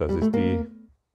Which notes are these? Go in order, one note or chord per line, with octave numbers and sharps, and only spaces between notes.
G3
A3
A#3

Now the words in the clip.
das ist die,